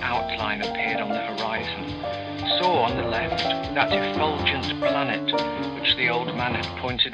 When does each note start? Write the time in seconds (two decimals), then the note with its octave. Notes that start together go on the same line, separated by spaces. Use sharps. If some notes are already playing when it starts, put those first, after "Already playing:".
Already playing: F2
0.15 A#3 E5 G5
0.40 C#3
0.62 A#3 F5
0.71 G5
0.79 F5
0.86 C#3 G5
0.94 D5 F5
1.10 E4 D5 F5
1.33 G3
1.56 E2
1.80 D3
2.03 G2 D5 F5
2.27 D3
2.43 G5
2.50 D4 D5 F5
2.74 A#2
2.89 C#5
2.97 F2
3.04 D5
3.18 E3 E5
3.32 F5
3.45 C#4 E5 G5
3.68 D3
3.81 E5
3.91 G3 D5 F5
4.16 F2
4.39 F2
4.63 D3
4.82 D5
4.86 C#4 C#5 E5
5.10 D3
5.33 A#3 A#4 D5
5.56 C#3
5.79 D4
6.03 E3
6.27 G1
6.50 F2